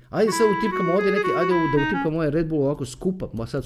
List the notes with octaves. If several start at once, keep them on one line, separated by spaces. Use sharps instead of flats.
F#4
E4
E4
F#4
G#4
G#4
F#4
F#4
E4
D#4
C#4